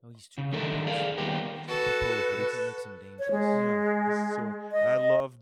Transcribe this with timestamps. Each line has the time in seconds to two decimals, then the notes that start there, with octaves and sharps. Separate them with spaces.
0.38 C#3
0.53 D3 D#3 G3 A3 A4 A#4
0.87 G#4 D5 F5
1.18 D#3 G3 B3 G4 A#4
1.68 F#4 A4 B4
3.19 C#5
3.31 G#3
4.72 D#5